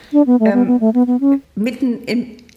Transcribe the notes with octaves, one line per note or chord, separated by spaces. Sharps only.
D4
B3
A3
B3
B3
A3
B3
B3
C#4